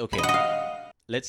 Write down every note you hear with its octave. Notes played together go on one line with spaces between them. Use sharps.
B5
D#5
F#5
D#5
F5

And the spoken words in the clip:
okay. Let's